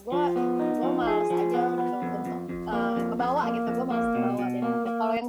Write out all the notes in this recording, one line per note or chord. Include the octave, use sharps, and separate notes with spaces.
F3
B3
D#4
F3
G#4
F3
B3
B3
F2
F2
F2
A#3
F2
F2
A#3
F2
A#3
B2
B2
A#3
A#3